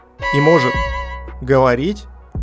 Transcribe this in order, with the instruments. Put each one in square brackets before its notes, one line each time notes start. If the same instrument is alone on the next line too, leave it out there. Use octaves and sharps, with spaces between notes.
[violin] C#5 B5